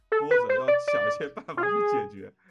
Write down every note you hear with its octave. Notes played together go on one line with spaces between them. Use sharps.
A4
B4
C5
D5
D5
F4
G#4